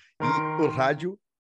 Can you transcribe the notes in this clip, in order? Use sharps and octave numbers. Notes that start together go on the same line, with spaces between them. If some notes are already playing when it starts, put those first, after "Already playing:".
D#3 A#4 C6 D7